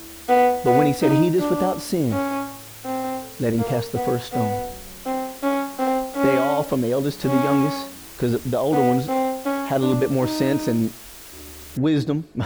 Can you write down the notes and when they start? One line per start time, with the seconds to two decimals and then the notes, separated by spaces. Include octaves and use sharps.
0.29 B3
0.66 B3
1.02 D#4
1.39 D4
2.12 C#4
2.86 C4
3.59 A#3
3.96 B3
4.32 B3
5.06 C4
5.43 C#4
5.79 C4
6.16 C#4
7.26 C#4
8.73 B3
9.09 C4
9.45 C#4
9.82 D4
10.19 D#4